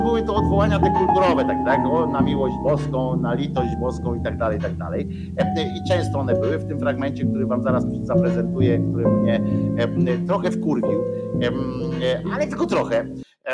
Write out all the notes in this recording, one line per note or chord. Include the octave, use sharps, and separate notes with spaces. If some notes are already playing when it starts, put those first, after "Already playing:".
Already playing: D2 D3 G3 G5
E1 A5
G3 G#5
A5
G#5
C4
A#5
B2 A5
C2
D3
F3
D#2 G5
F1
E3
G3
G2 F#5
G#1
F#3 C#5
B3
A2
B1
F3 C#5
A1
G#2 C5
A1
F3
A3
C5
A2 B4
B1
E3 A#4
G3
C3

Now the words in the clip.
były to odwołania te kulturowe, tak, tak, o, na miłość boską, na litość boską i tak dalej, i tak dalej. I często one były w tym fragmencie, który wam zaraz zaprezentuję, który mnie trochę wkurwił, ale tylko trochę.